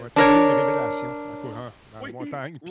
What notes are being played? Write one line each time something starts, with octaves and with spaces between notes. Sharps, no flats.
D4 A#4 C#5